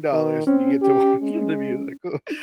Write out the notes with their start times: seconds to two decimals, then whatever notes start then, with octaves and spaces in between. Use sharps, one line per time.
0.12 D#3
0.47 C4 C#4
0.82 G4
1.22 G#3